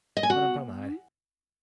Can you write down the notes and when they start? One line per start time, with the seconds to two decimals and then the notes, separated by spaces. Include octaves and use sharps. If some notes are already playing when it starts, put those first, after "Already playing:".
0.17 D#5
0.23 G#5
0.30 F#4